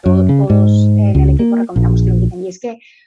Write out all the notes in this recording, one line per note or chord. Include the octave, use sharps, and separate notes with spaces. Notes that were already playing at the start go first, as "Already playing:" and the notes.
F#2
C#3
G#2
C#2
A#3
A#1